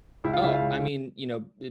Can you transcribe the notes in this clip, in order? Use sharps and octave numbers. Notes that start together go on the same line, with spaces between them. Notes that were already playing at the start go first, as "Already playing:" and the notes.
C#2 E4 E5
F4 F5
C#3 E4 E5
F4 F5
C#2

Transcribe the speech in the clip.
Oh, I mean, you know,